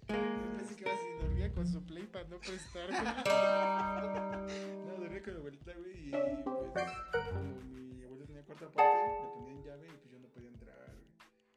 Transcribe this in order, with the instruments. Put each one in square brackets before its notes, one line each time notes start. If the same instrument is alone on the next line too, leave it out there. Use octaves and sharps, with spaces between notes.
[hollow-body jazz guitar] G#3 A#3
A#4
[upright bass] B1 E2
F3
[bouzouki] G3 D#4
[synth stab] C#4 D4 E5
C4 G4
F2 F#4 D5 G6 C7 D7
E6
G1 A#4 F#5 F#6 D7
F#2 G3
[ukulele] G#4 D5 F#5 A5